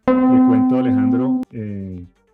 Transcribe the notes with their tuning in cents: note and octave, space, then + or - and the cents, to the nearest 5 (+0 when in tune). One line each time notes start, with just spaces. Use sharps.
C4 -35